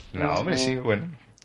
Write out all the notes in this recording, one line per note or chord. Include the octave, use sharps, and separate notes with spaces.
D3
C3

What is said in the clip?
No, hombre, sí, bueno.